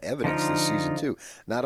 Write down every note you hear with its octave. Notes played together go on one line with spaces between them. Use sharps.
D3 F3 D#4 F4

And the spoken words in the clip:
evidence this season too. Not